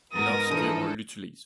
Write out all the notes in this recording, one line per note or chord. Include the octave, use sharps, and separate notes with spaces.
G#2 B3 A#4 D#6 A#6
E3 F3 D4 A4